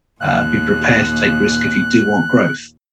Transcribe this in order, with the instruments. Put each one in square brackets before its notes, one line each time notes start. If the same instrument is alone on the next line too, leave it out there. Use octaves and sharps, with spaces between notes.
[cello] D#2 A#2 [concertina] F#6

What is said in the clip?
uh, be prepared to take risk if you do want growth.